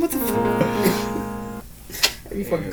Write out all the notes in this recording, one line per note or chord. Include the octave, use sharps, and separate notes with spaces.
C4
A#3
G#3
A#2 A#3
G#3
G#3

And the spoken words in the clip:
What the fuck? That'd be fucking Yeah.